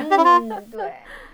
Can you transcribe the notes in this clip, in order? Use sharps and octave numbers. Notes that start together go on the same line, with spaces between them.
G4
E4
F4